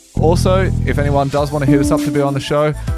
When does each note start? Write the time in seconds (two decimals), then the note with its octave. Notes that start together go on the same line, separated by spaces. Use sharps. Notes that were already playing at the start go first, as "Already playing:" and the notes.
0.17 E1
1.68 D4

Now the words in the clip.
Also, if anyone does want to hit us up to be on the show,